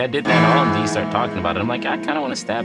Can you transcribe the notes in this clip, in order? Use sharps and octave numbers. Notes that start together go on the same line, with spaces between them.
G#2 E3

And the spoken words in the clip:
I didn't at all until you start talking about it. I'm like, I kind of want to stab